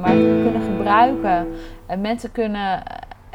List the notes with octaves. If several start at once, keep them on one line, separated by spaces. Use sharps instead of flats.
E2 A2 A3 B3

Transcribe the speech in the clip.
Maar het kunnen gebruiken en mensen kunnen